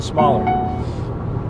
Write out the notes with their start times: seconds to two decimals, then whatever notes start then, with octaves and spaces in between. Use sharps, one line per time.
0.18 B2 F#3 A3 F#5
0.47 F#5